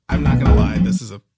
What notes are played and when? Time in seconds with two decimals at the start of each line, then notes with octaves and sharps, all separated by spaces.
0.12 D3
0.26 B2
0.45 C#2
0.57 D#4
0.75 F#3